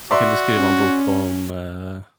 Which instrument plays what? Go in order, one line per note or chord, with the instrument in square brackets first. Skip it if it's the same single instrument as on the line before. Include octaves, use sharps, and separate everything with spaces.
[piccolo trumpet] F#4 [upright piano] D5 E5 C6
[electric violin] C#4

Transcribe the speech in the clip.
Så kan du skriva en bok om... eh,